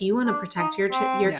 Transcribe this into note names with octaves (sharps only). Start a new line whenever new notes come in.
D4
D#4
C4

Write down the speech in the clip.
You want to protect your your yeah.